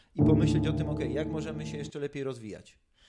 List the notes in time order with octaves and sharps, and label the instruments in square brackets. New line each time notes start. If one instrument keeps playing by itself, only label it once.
[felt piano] D#2 A2 D3